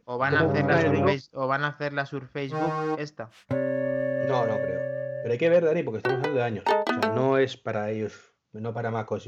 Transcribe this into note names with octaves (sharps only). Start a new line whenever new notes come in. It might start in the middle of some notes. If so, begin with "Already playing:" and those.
G2 C#3
D#3
C3 C#5 D5
F#4 G4
B4
G#3 A4 A#5
B3 E4
A3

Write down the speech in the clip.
¿O van, a hacer la Surface, ¿O van a hacer la Surface Book esta? No, no creo. Pero hay que ver, Dani, porque estamos hablando de años. O sea, no es para ellos, no para MacOS.